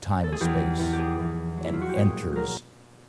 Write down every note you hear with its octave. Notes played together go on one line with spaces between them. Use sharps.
A4
G#4
E2 G4
E2
G4
G#4
E2
F#3
E4
F4
F#4
G4
A#2 G#4
F#3 A#4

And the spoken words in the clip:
time and space and enters